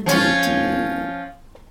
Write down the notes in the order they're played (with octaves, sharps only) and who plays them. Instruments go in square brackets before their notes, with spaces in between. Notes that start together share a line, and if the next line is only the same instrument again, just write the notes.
[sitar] F3 C#4 F4